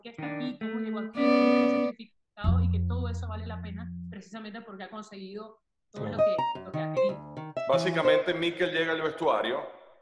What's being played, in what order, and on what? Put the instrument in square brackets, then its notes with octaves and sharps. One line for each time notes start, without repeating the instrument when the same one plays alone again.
[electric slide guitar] D#3 D4
A3
[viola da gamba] B3 D5 [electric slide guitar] C#4
[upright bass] F2 F3
[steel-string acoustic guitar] D2
D#5
A#5
F#2
D#3
C5
D2
D#3
E5
E3
C5